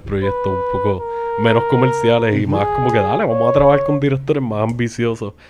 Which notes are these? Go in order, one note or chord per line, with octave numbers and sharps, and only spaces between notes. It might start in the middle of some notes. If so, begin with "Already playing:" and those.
B4
A#4
G#4
C#5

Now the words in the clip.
proyectos un poco menos comerciales y más como que dale, vamos a trabajar con directores más ambiciosos